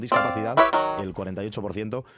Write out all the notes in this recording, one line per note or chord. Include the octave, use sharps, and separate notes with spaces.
C4 D5 F5
E4 G4 B4 C#5 E5
D#3 F#3